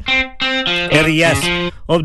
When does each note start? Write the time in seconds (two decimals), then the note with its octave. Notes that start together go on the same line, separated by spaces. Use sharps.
0.08 C4
0.41 C4
0.67 F3
0.92 D#3
1.26 C#3
1.43 F3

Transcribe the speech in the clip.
areas of